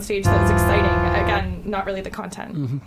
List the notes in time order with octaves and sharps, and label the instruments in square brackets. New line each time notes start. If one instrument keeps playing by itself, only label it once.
[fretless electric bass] D#1 G2 [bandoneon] E3 F3 F4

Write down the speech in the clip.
stage that was exciting. Again, not really the content.